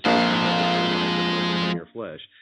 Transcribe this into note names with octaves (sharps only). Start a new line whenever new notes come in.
A#1 F2 G#3 C5